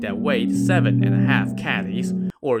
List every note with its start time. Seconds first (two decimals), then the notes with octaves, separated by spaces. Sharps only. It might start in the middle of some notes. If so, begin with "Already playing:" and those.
Already playing: A#3
0.09 G3
0.32 C#4
0.55 B2
0.78 A#3
1.01 G3
1.24 C4
1.46 A3
1.69 F#3
1.92 F#3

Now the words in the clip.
that weighed seven and a half catties, or